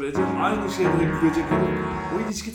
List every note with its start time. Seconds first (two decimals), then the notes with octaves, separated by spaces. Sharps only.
0.15 G#2 F#3 C#4
0.83 E2 D#3 F#3
1.51 E2 D#3 F#3 A3 E4